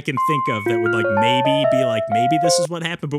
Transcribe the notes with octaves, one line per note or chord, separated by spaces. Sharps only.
C6
C#7
F4
F6
C#5
A5
D#5
E5
F5
C5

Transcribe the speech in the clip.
can think of that would like maybe be like maybe this is what happened, but